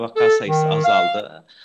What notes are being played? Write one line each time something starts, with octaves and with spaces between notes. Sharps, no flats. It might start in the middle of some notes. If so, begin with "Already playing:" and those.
A4
D#3
F5